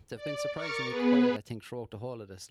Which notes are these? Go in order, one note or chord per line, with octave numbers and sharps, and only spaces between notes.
D5
A#4 C#6 D6 F6 A6 C#7
B3 G#4 B4